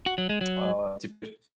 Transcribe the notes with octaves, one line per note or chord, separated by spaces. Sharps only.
F#4
F#3
G#3
F#3